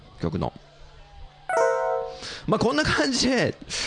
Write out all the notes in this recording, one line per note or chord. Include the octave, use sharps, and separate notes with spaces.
A#4 C5 E5 F#5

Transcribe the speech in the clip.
曲の。まあ、こんな感じで、